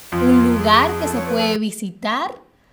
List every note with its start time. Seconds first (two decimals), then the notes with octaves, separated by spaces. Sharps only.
0.12 F2 F3 F4
0.58 G#4
1.03 A4
1.16 C#5
1.27 B4
1.38 A4